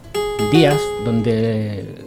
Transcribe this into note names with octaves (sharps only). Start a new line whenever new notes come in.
G#4
G#4
F#4
G#4